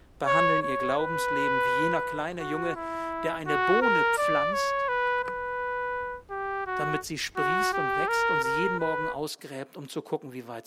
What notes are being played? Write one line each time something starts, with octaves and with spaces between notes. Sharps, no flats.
C#5
C#5
B4
F#4
E4
F#4
A#4
D5
C#5
B4
B4
G4
F#4
F#4
G4
A#4
A#4
B4